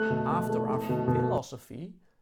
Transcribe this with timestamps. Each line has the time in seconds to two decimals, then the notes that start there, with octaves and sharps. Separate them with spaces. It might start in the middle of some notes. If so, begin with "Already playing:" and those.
Already playing: A3 F#6
0.10 B2
0.30 B2
0.49 A3
0.69 A3
0.89 B2
1.08 B2